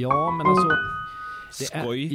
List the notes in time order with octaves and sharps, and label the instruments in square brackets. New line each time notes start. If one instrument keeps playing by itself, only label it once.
[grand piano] C#6
B5
[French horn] F#3 [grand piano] C6
[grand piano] D#6
F#6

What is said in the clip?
Ja, men alltså... Skoj.